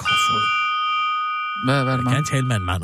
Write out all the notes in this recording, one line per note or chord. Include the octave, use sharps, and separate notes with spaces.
D#6 F#6 D7 G7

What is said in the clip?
Kofod. Hvad, hvad er det, Jeg man? kan tale med en mand